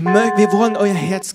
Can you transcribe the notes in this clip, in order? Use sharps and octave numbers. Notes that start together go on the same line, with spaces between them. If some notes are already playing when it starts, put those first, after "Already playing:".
G#4 F#5 C6 G#6 A6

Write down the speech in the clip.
wir wollen euer Herz